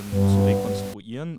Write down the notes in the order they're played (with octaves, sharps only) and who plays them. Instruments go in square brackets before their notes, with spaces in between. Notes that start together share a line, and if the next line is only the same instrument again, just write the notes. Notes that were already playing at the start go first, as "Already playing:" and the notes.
[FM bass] G2 [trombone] B3